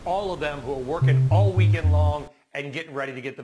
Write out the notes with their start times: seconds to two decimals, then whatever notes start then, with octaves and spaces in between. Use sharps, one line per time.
1.01 C3
1.31 G#2
1.56 G#2
1.83 F2